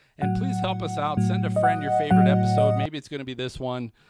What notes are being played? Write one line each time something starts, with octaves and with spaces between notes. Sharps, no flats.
A2 F#3 F#5
A2 F#3
D#5
F#5
A2 F#3 F#5
D#5